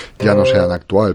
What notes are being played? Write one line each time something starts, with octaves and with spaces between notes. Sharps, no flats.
C3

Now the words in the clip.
ya no sean actual.